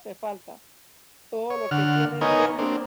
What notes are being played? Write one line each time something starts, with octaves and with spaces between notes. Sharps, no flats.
C#5
D3 F#5 F6
B3 D#4 A#4 C#5 D#5 G#5
A#3 C4 D4